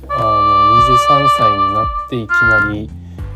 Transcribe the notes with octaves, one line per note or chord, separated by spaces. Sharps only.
D5
F4